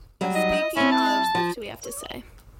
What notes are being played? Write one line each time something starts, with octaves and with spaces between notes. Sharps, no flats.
F#3 G3
D#5
C4 C#4 E4
A5
F3